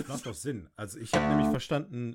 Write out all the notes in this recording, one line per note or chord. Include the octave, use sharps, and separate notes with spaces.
D2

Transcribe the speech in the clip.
macht doch Sinn. Also ich habe nämlich verstanden,